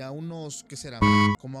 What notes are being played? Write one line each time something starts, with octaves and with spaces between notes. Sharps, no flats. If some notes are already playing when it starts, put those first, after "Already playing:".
G#2 B5 C#6